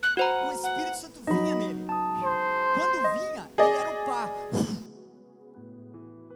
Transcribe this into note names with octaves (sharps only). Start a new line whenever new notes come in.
F#6
F#4 C5 F#5 A#5
F#5
F#3 D#4 D#5 B5
A5 D#6
C5
D#5
G#4 D5 D#5